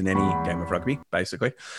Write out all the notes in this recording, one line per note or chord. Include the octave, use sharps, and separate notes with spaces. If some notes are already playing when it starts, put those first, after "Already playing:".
C#6
E2 B5